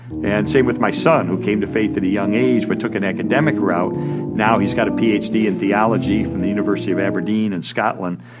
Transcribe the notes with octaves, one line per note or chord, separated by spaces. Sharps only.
D#2
D3
D#2
B3
D4
F#3
A#2
F#3
D#2
C#3
D#2
A#3
D#4
F#3
A2
G3
A#3
E3
G#2
G#3
B3
F3
D3
G3
C2
B2
C2
D4
F#3
A3
F#3
F3
A3
C3
E2
A#3
D#4
F3
A#2
D#4
G#4